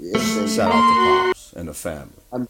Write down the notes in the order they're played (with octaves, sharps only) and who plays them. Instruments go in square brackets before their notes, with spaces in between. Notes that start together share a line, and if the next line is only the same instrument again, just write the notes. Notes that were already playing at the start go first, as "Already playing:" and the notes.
[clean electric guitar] A3
[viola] A#3 C6 [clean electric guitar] A#5
[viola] F#4 C6